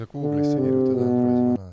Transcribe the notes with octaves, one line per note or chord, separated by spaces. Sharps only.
D3
C3
B2